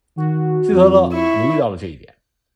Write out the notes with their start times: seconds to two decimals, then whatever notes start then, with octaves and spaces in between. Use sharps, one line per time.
0.17 D#3 F#4
0.72 F2
1.12 E4 C#6